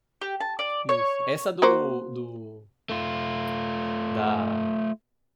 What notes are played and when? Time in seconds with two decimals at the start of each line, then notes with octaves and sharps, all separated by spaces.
0.22 G4
0.41 A5
0.59 D5
0.89 C#5
1.62 A#3 F#4 C5
2.90 A3 F4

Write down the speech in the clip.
Isso. Essa do. do da